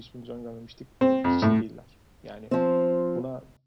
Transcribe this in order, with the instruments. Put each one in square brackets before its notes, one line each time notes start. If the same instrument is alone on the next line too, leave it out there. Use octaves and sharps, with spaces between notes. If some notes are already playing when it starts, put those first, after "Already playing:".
[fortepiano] C4
F2
A2
[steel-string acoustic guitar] F3 C4